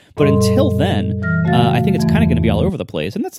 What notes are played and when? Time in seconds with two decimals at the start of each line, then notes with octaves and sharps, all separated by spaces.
0.17 F#2 A#2 G3 A4 D#5 C6
1.22 E3 F6 A#6
1.44 C#3 A3 F#4 F5 A6
1.99 E2 G2 E3 A3